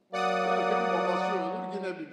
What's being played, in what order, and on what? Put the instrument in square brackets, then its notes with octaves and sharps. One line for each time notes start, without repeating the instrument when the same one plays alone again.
[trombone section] F#3 [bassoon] A#3 [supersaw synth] D5 F#5 D#6